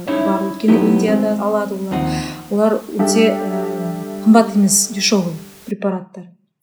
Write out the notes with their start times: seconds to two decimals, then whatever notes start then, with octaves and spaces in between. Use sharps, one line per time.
0.08 C#4 D#4 E4 C#5 E5
0.68 F#3 B3 D#4 E4 G4
1.08 G#3 C4
1.91 D#2 F3 C4 D#4 F#5
2.99 G3 D4 G4 A4 E5